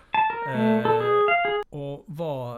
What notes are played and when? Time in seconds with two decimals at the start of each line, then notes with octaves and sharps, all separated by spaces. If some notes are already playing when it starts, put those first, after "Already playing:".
0.14 A5
0.30 A#4
0.54 A3
0.85 A4
1.00 G#4
1.28 F5
1.45 G#4